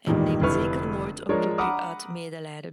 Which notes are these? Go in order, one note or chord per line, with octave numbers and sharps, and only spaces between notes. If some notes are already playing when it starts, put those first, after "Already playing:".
E2 G2 A#2 D#3 G3 D#4
F1 D3 E4 B4 C#6 F6
F3 G#3 D4 A#4 C#5 D5
F#5 A#5 B5 D6 D#6 F6